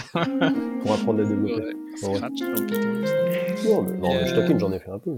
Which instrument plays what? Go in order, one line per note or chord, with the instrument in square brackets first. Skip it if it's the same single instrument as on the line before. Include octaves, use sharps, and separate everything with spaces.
[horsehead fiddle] C4 [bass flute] C#4
[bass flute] C#4
[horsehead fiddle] A#3 [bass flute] D#4
[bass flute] C4
[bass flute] G#3 [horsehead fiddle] A#3
[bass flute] C4
[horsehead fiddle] A#3
[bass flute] D#4
C#4
A#3
C#4
[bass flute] C4 [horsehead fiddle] F4
[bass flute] G#3
[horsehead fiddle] A#4
[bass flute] D#3 [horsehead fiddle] C5
[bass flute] F3
[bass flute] F#3 [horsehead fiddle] C5
[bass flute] G#3
F#3
D#3
[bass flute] F3 [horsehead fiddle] F4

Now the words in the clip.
pour apprendre à développer. Ouais, Ouais. Scratch en Python, il me semble. Non, mais, non, je euh, taquine, j'en ai fait un peu.